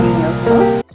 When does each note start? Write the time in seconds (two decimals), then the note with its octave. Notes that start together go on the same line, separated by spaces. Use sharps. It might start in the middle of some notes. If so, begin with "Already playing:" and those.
Already playing: C2 A#2 F3 A#3 A#4
0.46 A#3 A#4
0.60 G4